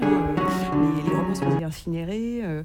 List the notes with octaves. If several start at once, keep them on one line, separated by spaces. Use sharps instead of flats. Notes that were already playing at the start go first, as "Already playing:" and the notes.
D3 G#4
F#3 C#4 F#4
D3
F#3 C#4
C#3 G#4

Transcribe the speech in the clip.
hein, les, les Romains se faisaient incinérer,